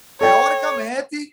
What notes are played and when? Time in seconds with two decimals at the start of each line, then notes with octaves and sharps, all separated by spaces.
0.21 A4 C#5 G5